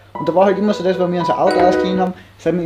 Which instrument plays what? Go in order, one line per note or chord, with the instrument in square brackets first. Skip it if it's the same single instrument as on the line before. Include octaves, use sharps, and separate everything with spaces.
[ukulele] B5
B4
B4
B4
B5
[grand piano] D#4 F#4 [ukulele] B4
[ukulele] B4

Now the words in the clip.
und da war halt immer so das, wenn wir unser Auto ausgeliehen haben, sind wir